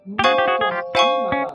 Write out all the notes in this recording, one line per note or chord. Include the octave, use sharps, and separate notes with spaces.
G4
F#4 G#4 C5 F5 G#5 C#6
G4
F#4 G#4
G#4
F4 G4
E4 F#4 C5 F5 G#5 C#6
C#4